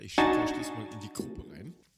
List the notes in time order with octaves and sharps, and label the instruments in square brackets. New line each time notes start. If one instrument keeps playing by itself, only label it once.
[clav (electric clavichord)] D4 D#4 F#4 G#5 A5